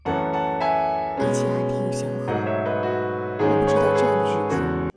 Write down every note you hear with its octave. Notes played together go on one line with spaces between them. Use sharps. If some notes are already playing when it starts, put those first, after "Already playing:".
F#2 E3 A3 C#4 F#5 A5
F#5 A5
E5 G#5
B2 G#3 C#4
G#2 F#3 A3 D#5 F#5
C#5 E5
B4 D#5
F#4
G#2 D#3 G#3 C#4 G#4
C#5
B4
A4
G#4
E2 C#3 G#3 F#4 A4